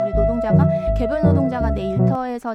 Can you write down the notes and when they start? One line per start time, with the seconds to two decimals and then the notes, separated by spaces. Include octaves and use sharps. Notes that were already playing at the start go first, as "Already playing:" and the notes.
Already playing: E5
0.13 G#1
0.50 F#2 D#3 F#3
0.87 G#1
1.23 F#2 D#3 F#3
1.60 C#2
1.96 B2 F#3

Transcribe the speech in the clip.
우리 노동자가, 개별 노동자가 내 일터에서